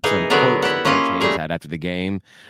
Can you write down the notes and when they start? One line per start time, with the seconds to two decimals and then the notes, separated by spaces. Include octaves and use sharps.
0.04 E3 D#4 G#4 A#4
0.30 D3 F#3 B3 G#4 A#4 D5
0.62 E4 G4 F#5
0.85 A#3 C#4 E4 F4 D#5
1.20 G3 A3 G#4 A#4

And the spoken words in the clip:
Some quotes that Coach Hayes had after the game,